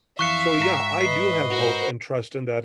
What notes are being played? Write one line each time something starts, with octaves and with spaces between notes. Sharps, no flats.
F2 E3 E5 F5 C#6 F#6 C#7
G#2 G#4 A#5
B4 D#5 C7
F#4 A#4 C5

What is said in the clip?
so, yeah, I do have hope and trust in that.